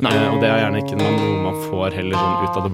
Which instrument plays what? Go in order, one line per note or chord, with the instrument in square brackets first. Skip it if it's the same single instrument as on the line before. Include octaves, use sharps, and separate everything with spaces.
[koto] C#3
D#3
D#3
F3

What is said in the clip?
Nei. Eh, og det er gjerne ikke man, noe man får heller sånn ut av det